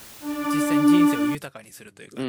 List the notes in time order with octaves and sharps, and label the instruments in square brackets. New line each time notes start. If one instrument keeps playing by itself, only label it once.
[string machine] D4 D5